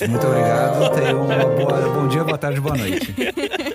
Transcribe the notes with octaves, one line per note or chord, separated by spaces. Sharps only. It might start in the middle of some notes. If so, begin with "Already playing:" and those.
D#3 A4 C5
D5 F5
C3 D5 F5
C5 D#5
C3 A#4 D5
D#3 A4 C5
F3 G4 A#4
G4 A#4
C3